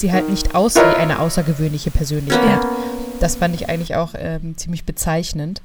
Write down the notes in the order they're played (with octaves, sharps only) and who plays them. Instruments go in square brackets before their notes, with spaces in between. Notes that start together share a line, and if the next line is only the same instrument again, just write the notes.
[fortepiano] D#3
E4 F4 A#4 B4 C#5 D#5
[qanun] A#3 B3 C#4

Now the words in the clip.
sie halt nicht aus wie eine außergewöhnliche Persönlichkeit. Ja. Das fand ich eigentlich auch ähm, ziemlich bezeichnend.